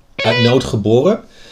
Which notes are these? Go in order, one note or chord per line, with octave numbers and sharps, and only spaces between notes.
C#5
A4
B4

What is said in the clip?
uit nood geboren,